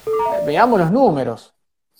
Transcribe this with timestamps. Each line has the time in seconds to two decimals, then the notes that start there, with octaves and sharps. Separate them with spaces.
0.07 A4
0.13 D6
0.19 A#5
0.26 E5
0.32 D5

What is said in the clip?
Veamos los números.